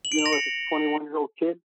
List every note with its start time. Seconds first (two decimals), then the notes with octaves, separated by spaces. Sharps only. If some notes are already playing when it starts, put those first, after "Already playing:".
0.05 F#7
0.12 D7
0.19 F7
0.26 A#6
0.33 C#7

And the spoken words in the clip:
You know, as a 21 year old kid,